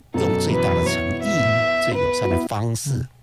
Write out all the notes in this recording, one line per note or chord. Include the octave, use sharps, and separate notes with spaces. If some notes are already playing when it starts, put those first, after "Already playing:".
F#2 B2 A4
B2 E3 B4
B3 E4 C#5
E5
B4
F#4
B3 E4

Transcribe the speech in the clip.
用最大的诚意、最友善的方式